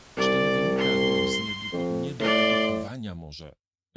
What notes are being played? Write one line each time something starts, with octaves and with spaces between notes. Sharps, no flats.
C2 D5
C6
F2
A2 D5 C6